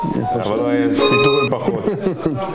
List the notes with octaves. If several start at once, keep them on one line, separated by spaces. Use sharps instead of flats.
C#4 D4
G#4 C#5 C6 D#6